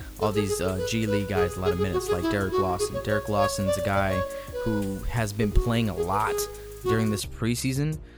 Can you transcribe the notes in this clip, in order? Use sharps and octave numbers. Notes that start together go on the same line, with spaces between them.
A4
G#4
G#4
A4
B4
B4
G#4
G#4
G#4
F#4
G#4
E4
F#4
G#4
C#5
C#5
C#5
D5
D5
C#5
B4
G#4
F#4
G#4
B4
G#4
F#4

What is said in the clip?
all these uh, G League guys a lot of minutes, like Derek Lawson. Derek Lawson's a guy who has been playing a lot during this preseason,